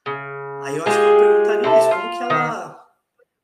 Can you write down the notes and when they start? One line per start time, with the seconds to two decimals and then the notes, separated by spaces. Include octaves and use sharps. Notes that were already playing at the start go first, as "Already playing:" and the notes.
0.06 C#3
0.86 G#3 F4 G4 G#4
1.64 C3 E4 A4
1.91 F4
2.30 D#3